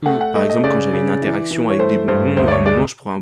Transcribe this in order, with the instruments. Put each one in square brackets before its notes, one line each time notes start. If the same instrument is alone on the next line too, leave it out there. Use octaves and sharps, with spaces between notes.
[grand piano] A3 F#5
F#5
A3 D#5
D#5
C#3 D5
C#3
E3
E3
C#5
A3 C5
G2 C5
D2 C5
D5
C#5
G#3 D5